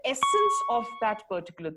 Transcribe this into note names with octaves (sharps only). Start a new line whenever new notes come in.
C#6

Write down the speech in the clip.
essence of that particular